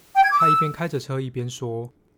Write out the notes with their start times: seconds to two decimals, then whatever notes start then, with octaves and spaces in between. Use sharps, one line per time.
0.15 G5
0.23 G#6
0.31 D6
0.39 E6